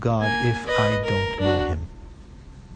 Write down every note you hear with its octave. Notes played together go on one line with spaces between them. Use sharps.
A#3 G#5
B4 D#5
A#4
D4 F#4